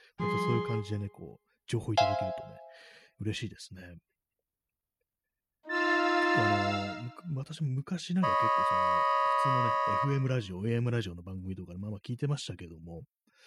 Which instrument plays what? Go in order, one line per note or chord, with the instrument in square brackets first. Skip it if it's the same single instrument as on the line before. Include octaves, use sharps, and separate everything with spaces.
[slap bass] F3 G3 [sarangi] G#4 [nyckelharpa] C6
[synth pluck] C5 E5 F5 G#5
[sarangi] D#4 [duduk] F4 [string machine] F5 E6 [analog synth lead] A6
[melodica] C#5 D#5 B5